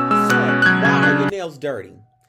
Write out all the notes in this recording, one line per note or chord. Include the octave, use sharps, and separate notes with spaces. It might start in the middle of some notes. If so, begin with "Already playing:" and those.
Already playing: B2 C#4 E6
G#3 E6
B2 F#6
C#4 F#6
F#6
F#3 G#6
C#3 G#6
D4 F#6